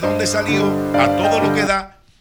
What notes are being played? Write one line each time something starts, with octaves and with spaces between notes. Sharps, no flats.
G2 C5 D#5
D3 G3
G2 D5 F5
D#5 G5
D3 G3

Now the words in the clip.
dónde salió, a todo lo que da,